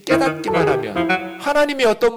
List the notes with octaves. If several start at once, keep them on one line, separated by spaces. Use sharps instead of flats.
D#3 E4
D#3
A4
E3
G#4
D#3 G4
F3 E4
F#3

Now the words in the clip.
깨닫기만 하면, 하나님이 어떤